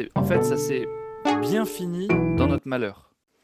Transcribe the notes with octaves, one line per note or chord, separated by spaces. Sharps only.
F#1 G3
B2 D3 A4
D4 F#4 G#4
B1 E3 F#4 D7
F2 D4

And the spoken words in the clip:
en fait, ça s'est bien fini dans notre malheur.